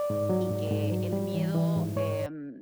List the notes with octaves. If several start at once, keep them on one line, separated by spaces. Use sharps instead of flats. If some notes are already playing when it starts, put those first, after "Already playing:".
Already playing: D5
G#2
F#3
G#2
G#2
F#3
G3
E3
E3
G#2
G#2 C#5